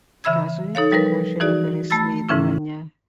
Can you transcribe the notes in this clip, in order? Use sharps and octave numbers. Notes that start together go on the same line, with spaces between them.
C#3 E3 E5 B5 E6 G#6
D#4 A4 C#5 F5
F3 G3 D#4 A#4 B4
E3 D#4 F#4 G#4 D5
A3 A5 B5 E6 A6
G#2 C#3 E3 C#4 E4